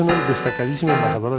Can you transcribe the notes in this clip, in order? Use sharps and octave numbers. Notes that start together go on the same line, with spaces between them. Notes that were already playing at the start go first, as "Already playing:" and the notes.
D3 F#3 B3 F4 G#5 A#5
B4 A5
D#3 F3 A3 A#3 C4 F4